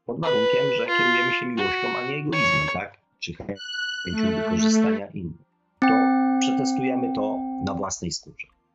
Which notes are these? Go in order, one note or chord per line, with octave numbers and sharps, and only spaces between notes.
B4
F4
F#4
C#5
F#6
A3
C4 G5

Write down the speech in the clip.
Pod warunkiem, że kierujemy się miłością, a nie egoizmem, tak? Czy chęcią wykorzystania innych. To przetestujemy to na własnej skórze.